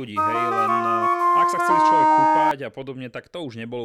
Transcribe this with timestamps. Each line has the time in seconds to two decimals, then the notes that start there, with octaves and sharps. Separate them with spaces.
0.16 D#4 D#6
0.34 F4
0.50 G4
0.57 D#6
0.68 F4 C#6
0.85 D#6
1.01 C#6
1.19 C6
1.58 F4
1.69 D#4
2.10 G5
2.21 G#5